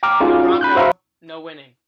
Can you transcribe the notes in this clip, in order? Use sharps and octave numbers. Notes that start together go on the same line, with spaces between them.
G5 A#5 D6 F6
C#4 D#4 F4 F#4 G#4
B5 F#6 G6
F#4 C5 E5 F5 A#5 B5